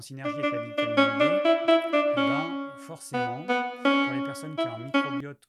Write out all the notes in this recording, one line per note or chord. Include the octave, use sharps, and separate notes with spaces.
D4
D4
D4
C#4
D4
E4
E4
D4
C#4
B3
B3
C#4
E4
C#4